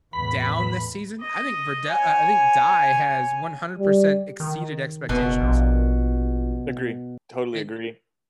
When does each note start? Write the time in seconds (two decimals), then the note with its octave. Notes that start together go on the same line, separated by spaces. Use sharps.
0.13 E2 A2 B5
1.21 D#5
1.91 C#5 G#5
3.78 G3
4.40 D#3
5.09 F#1 B2
5.40 A#1